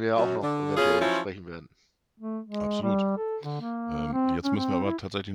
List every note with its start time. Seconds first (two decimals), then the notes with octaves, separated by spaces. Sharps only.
0.17 F#2
0.42 D3
0.77 B2 C#4 F4 G#4
1.01 F3 F#3 C#4 E4 F4
2.20 A3
2.45 G#3
2.83 G3
3.17 A4
3.43 D3
3.61 A#3
4.12 C4
4.44 C#4
4.56 C4
4.84 E4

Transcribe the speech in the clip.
wir ja auch noch eventuell sprechen werden. Absolut. Ähm, jetzt müssen wir aber tatsächlich